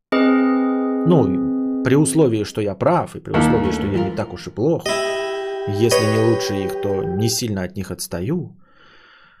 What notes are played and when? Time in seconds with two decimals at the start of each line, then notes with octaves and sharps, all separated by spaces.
0.12 C4 G#4 B4 D#5
3.34 D#2 D#3 E4 A5
3.50 G3
3.63 A3 C#4 D4
3.82 G#2
3.94 E3 F4 A#4
4.86 E4 G4 D#5
5.91 B4 C#5 D#5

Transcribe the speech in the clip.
Ну, при условии, что я прав, и при условии, что я не так уж и плох, если не лучше их, то не сильно от них отстаю,